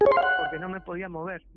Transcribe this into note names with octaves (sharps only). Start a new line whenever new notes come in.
G#4
C#5
C6
F5
F#5